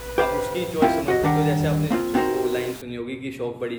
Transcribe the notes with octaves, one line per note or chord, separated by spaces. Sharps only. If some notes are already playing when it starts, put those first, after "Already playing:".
G4 B4 C5 F5
C4 E4 F4 G4
B1 F#4 D#5
D#3 G3 D4 A#4 F#5
A#3 C4 D#4 F4
B3 C4 D#4 F#4 A#4 C5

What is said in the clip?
आप उसकी चॉइस समझ सकते हो। जैसे आपने वो लाइन सुनी होगी कि शौक बड़ी